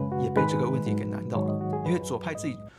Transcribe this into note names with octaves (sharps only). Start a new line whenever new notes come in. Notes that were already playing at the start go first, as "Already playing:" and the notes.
Already playing: F#2 C#3 G#3 B4
F#4
G#2 D#3 G#3 B4
G#2 F#3
G#2 D#3 F#3 C#5
D#5
F#4
G#4
F#2 F#3 B4
G#2 G#3 D#5